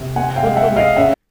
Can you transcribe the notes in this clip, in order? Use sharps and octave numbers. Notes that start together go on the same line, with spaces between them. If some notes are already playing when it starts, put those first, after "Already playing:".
Already playing: C3
C4 F#5 G#5
F5 G5
G#3
E5 F#5
G#3
D#5 F5
C#3 E5 F#5